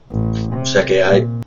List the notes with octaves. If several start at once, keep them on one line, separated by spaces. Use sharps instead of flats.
A1
C3
A#2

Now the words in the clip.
O sea que hay,